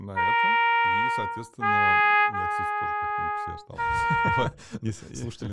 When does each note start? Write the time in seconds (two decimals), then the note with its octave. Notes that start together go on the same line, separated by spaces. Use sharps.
0.17 A#4
1.62 G#4
2.34 G#4
3.79 A#4